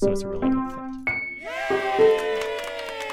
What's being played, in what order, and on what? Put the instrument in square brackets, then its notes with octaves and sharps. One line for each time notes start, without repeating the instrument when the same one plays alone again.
[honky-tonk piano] G3
C4
C#7
G4
A4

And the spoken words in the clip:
So it's a really good fit. Yay!